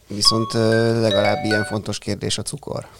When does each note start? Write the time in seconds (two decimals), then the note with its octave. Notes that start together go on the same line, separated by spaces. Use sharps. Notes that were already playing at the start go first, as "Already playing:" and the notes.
0.25 C#6
0.72 G6
1.11 D5
1.25 F#5
1.51 F#6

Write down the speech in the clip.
Viszont legalább ilyen fontos kérdés a cukor.